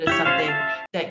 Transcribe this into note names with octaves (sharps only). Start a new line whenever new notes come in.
E4 G4 C#5
C#4 F4 C5 F5
E5 A5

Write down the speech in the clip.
as something that